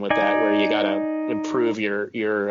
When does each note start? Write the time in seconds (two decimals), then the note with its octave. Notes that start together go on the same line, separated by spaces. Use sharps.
0.10 D#4 D5 G#5